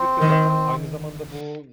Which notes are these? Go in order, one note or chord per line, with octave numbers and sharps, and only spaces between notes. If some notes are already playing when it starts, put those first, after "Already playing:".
Already playing: C4
D#3